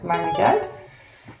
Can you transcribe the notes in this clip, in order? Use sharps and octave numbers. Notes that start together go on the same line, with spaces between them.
G#4
G#5
D5
F#4